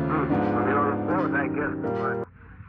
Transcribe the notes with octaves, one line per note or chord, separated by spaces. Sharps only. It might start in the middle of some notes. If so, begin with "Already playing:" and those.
Already playing: D#2 C#3 F3 A3
G#2 F3 G#3 B3 D4
F#2 D#3 G3
A#2 G3 A#3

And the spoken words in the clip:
Hmm. From your report, I guessed as much.